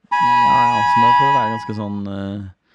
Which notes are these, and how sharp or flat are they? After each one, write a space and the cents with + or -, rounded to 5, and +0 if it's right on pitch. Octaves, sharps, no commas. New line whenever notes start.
G#5 +0 B5 -20